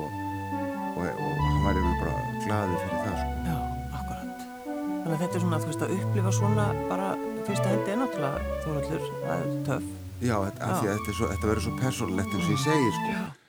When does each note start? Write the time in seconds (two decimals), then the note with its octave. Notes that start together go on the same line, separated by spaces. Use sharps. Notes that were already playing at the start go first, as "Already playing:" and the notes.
Already playing: A5
0.09 G2
0.30 G2
0.52 C#4
0.74 G3
0.95 G3
1.17 D3 A5
1.39 D2 B5
1.61 A3 B5
1.82 C#2 A5
2.04 B2
2.26 A3
2.48 G2
2.62 B4
2.68 F#3
2.75 C#5
2.86 B3 D5
2.99 E5
3.12 C#2 F#5
3.34 B2
3.56 C#2
3.77 C#2
4.00 F#3
4.22 B3
4.43 B3
4.65 D4
4.87 F#3
5.08 G3 B4
5.30 A2
5.51 E4
5.73 A2
5.95 A2
6.17 A2
6.39 D2 A4
6.60 C#4
6.82 C#4
7.05 C#4
7.26 A3
7.47 B2 E5
7.54 D5
7.62 C#5
7.69 E4 B4
7.91 E4 B4
8.13 F#3 D5
8.30 D5
8.34 C#2 C#5
8.51 D5
8.56 C#2
8.67 C#5
8.78 C#3 A4
9.00 C#3 B4
9.21 C#3 C#5
9.43 D4
9.65 F#2
9.87 F#2
10.08 F#2
10.31 E4
10.53 B2
10.74 A3
10.86 D6
10.96 E2 C#6
11.18 E2
11.40 G3
11.61 D3
11.82 F#2
12.05 A3
12.26 G3 C#6
12.48 C#3 D6
12.62 A5
12.70 E3 B5
12.91 A3 A5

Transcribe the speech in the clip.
og, og, og hann var yfirlega bara glaðið fyrir það sko. Já, akkurat. Þannig að þetta er svona þú veist að upplifa svona bara fyrstu hendi er náttúrulega þóraldur, það er töf. Já, þetta, Já. Þetta, svo, þetta verður svo persónlegt eins og mm. ég segi sko. Já.